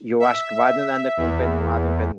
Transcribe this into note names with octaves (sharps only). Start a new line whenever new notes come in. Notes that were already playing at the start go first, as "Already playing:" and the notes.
E5
E2